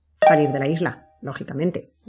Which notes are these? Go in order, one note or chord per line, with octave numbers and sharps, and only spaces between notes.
D#5 G5